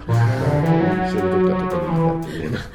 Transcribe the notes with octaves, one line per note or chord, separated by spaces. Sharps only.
A#2
C3
D3
E3
F#3
F#3
F3
E3